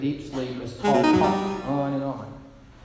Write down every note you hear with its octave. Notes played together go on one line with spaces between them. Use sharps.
G#3
B2
D#4
F#3
G3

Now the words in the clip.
deep sleep as Paul talked on and on.